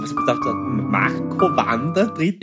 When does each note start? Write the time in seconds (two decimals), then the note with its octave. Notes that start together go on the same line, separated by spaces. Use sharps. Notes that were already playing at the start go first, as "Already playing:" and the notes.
Already playing: D3 D#6
0.10 D3
0.17 D6
0.29 D3
0.42 G2 C#6
0.65 C3
0.84 C3
1.02 E3
1.20 D4
1.39 G2 D6